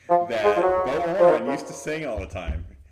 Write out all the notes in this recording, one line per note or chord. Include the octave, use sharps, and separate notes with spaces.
F3
G#3
F3
F#3
F3
D#3
C#3